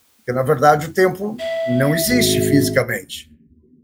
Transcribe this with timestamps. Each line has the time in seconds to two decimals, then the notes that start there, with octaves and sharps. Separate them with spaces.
1.39 E5
2.07 G#1